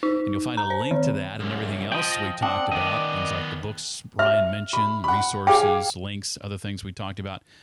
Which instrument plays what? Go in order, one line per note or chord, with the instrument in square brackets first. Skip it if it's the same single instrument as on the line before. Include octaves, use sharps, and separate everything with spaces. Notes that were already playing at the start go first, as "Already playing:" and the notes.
[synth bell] D#4
A#5
C5
D#3
[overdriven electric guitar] C2 F#2
[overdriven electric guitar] F3 [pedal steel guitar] D#5 G5
[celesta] A#6
[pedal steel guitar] C4 D4 [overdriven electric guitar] F#5 [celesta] G5 A5 D#6
[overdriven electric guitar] D#3 B3 [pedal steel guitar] D5 D#5
[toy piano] E5 [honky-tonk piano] F6
[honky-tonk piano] B5
F#5 B5
[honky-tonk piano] G#4 F5 D6 [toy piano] G5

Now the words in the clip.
And you'll find a link to that and everything else we talked about, things like the books Ryan mentioned, resources, links, other things we talked about